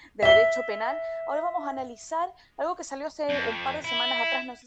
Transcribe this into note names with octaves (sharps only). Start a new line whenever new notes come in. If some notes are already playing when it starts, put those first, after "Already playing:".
E5 G7
F2
E4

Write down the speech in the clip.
de Derecho Penal. Ahora vamos a analizar algo que salió hace un par de semanas atrás, no sé